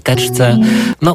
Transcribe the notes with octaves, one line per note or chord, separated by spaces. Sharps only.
B2 F#4
F#3
A3
F#3
B3